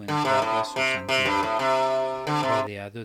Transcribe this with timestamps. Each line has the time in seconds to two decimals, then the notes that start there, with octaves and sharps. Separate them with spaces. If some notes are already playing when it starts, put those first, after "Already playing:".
0.08 D3
0.25 C3
0.42 A2
0.76 C3
1.09 C3
1.26 G2
1.43 A2
1.59 C3
2.27 D3
2.43 C3